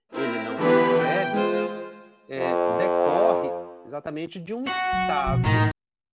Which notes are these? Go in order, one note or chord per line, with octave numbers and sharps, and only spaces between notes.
C4 E4 A#4
D3 E3 B3 G4 B4 B5
E4 G5
G#3 F4 C5
F2
F#4
F#3
B2 F3
A2 D#3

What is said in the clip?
ele não percebe, é, decorre exatamente de um estado